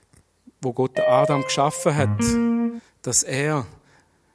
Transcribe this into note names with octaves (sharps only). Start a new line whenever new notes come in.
D#5
C5
G#2
A#3